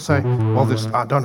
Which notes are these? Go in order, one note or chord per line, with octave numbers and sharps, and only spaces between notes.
G2
B2
A2